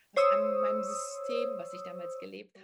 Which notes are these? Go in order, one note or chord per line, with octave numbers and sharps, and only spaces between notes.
C5 C#5 D#6 E6